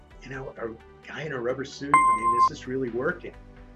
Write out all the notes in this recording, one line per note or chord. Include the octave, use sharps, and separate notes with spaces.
C6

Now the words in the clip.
you know, a guy in a rubber suit. I mean, is this really working?